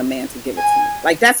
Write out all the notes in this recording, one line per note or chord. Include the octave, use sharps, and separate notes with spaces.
G#5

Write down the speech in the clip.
a man to give it to me. Like that's